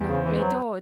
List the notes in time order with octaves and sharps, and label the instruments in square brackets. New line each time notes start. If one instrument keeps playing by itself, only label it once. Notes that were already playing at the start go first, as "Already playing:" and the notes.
Already playing: [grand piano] E2
[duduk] C#3 [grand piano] C4
[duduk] E3
[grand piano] C4
[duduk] F#3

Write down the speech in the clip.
noh, me ei too